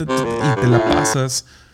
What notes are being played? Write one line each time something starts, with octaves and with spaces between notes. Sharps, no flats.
C3
A#2
A2
G2
A2 F4
E4
D4 F4